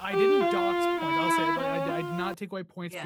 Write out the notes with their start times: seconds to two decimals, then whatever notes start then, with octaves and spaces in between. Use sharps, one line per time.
0.11 G4
0.41 F4
1.00 E4
1.59 C#4
1.89 F4